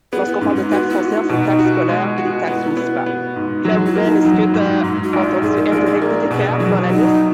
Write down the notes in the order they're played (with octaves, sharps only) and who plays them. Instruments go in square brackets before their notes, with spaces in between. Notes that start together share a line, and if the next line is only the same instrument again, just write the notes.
[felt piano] B3 [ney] G#4
[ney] E4
[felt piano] G#2 [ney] C#4
[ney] D#4
[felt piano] B3 [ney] F#4
[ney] E4
[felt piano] F#4
[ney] D#4
[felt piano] B2 [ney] D#4
[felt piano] F#4
G#3
F#4
[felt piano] B3 [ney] E4
[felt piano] B3
B3
G#2
F#3
[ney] E4
[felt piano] A#3
[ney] D#4
[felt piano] F#3
G#2
[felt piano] G#2 [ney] D#4
[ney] F#4
[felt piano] A#1
[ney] F#4
[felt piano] G#2 [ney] G#4
[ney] A#4
[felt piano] A#1 [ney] G#4
[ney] G#4
[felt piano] A#3 [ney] G#4
[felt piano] B2 [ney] G#4
[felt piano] F#3 [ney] G#4
[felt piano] F#3 [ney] D#4